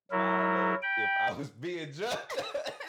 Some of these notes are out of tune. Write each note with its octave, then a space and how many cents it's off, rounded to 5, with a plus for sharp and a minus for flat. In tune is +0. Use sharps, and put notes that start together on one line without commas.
F#3 +5 E4 +0 A#4 -20
G5 +0 B5 -30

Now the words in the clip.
Now I don't know if I was being drugged